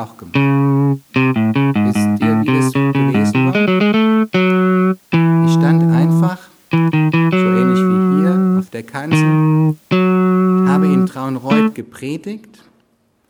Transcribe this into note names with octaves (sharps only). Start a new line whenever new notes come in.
C#3
C3
A2
C#3
G#2
G#2
A2
C3
C#3
C#3
G#2
C3
G#3
F#3
G#3
A3
F#3
E3
E3
D#3
E3
F#3
D#3
F#3
A3